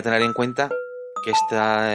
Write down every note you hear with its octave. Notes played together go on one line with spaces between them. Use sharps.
E6
B4
D#6
A5